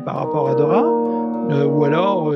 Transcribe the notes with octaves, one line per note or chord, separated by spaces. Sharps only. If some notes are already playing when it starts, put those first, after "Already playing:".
Already playing: G3 B3
D#3
A#2
A#3
F#3
A#2
D#3
F#3